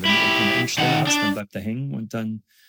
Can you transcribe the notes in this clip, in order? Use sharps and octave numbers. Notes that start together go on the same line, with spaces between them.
E4 G4
D#3 F#5
D4